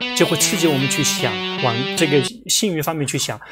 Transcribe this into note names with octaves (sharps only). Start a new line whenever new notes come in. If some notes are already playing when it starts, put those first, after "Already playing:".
B3
A3
E3
F#3
G3
F#3
G3
F#3